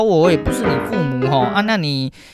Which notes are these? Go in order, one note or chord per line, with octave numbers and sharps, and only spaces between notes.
F#2 D#4 G#4 G#5
G3 B3 C4 D#4
A#1 G2 B3 F4 G#4 A#4
B3
F4 G#4
G3 G#3 E5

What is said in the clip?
我也不是你父母，吼啊，那你。